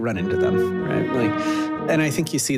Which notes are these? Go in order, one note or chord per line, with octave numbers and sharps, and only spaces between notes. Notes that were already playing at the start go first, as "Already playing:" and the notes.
F#2 F#4
F#3 A#3
D2 D#4
D3 G3 A#3
D2
D3 G3 A#3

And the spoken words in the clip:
run into them, right? Like and I think you see